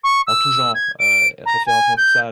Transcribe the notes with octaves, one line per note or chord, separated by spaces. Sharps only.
C#6
E6
G#6
D7
A#5
G#5
G6